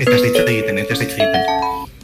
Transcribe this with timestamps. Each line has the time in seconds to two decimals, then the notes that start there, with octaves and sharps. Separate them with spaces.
0.07 B3 B4
0.35 A4 C#5
0.63 A4
0.91 C#4
1.20 A4 E5
1.34 F#5
1.48 C#4 A5
1.62 B5